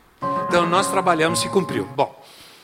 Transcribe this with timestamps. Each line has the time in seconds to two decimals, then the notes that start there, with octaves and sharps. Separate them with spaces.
0.22 C#3 F3 C#5 F#5 C6
0.36 F3 G#3
0.49 F#3 A#3
0.62 F3 G#3
0.75 C#3 F3 C#5 F#5 C6
1.28 A#2 C#5 G#5 C6
1.42 A#2
1.69 C#3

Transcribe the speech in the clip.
Então nós trabalhamos e se cumpriu. Bom,